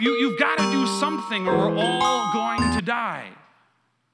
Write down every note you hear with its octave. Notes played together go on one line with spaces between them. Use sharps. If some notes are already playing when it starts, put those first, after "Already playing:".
A#4
G3 A#5 C#6 E6
E3 G#3 C5
F4 G7
G#5 C6 D#6
E2 C6 A6